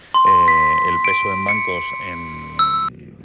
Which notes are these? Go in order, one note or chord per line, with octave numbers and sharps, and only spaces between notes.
C6
B6
D7
C#7
E6